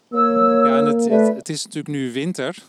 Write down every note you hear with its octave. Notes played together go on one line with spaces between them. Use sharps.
A#3 C#5 E6
A3 B4 D5 E5